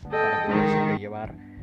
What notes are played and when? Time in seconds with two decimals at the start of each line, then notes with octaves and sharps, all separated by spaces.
0.11 A4 D#5 G5
0.49 D#3 G#3